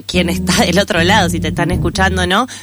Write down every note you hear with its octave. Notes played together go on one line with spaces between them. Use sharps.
E2 F#3
A#1 G2 F3
D3 D4
E1 D2 B2 D#3
E2 G#3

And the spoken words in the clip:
quién está del otro lado, si te están escuchando, ¿no?